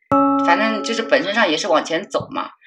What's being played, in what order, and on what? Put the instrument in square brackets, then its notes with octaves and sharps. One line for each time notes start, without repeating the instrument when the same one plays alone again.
[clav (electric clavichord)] C#4 [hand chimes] E6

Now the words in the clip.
反正就是本身上也是往前走嘛，